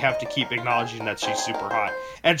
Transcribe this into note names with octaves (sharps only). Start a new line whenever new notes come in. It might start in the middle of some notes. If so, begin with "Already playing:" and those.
Already playing: G#3 D#4
D#5
D5
A#4
F4
G4
G#4
A#4
G3 C4 D#4 G#4
G#4
A#4
C5
C5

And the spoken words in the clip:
have to keep acknowledging that she's super hot, and